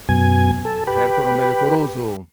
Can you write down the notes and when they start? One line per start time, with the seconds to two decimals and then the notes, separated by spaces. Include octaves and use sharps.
0.09 F#2 B2 G#5
0.65 A4
0.87 G4 B4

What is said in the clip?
Certo non è decoroso,